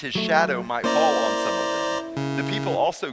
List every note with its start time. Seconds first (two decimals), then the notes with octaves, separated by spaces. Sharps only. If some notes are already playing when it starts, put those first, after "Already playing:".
0.15 F#3 A3
0.84 A#3 C#4 E4 C5 D5 A#5
2.17 C#3